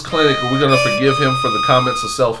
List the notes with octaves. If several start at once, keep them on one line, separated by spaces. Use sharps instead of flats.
D#5
D5 D#7
D#6